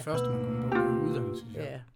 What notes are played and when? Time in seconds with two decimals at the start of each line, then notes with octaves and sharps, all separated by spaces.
0.13 D2 B2 A#3 B4 E6
0.72 F4 G4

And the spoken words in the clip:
første, man kommer på, det er uddannelse. Ja.